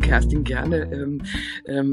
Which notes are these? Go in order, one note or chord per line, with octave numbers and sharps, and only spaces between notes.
A#1 D#3
A#1
E2
G3
D4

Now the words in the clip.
Kerstin, gerne ähm, ähm,